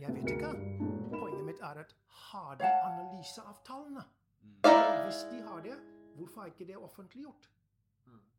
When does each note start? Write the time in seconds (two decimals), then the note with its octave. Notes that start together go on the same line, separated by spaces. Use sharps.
0.07 C3 A3 B3
0.24 D2 F#4 G#4 A#4 C#7
0.53 G2
0.80 E1 A#2 A3 D4
1.10 B3 D#4 A#4 B5 E7
1.32 G4
2.60 C#5 F5 F#5 A5
4.64 G#3 D#4 E4 D5 F5